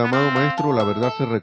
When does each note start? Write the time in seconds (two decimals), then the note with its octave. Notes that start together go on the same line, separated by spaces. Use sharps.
0.04 B3
0.13 C4 F5
0.36 F5
0.58 A5
0.80 E5
1.03 A4